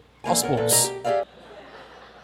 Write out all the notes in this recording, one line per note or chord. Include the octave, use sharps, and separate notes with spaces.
D3 E3 A#3 G#5
B3 A#4 C#5
E2 A#2 A4 B4
B2 A3 A#4 D#5 A#5
G4
G4 G#4 B4 D5 E5 F5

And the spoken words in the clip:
aos poucos.